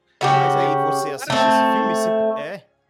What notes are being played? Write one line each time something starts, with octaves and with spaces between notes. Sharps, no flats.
C#3 F#4 G4
A3 C4